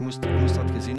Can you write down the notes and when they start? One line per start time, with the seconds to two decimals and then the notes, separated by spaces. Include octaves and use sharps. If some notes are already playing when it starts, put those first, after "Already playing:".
Already playing: C3
0.23 F2 C3
0.35 F#3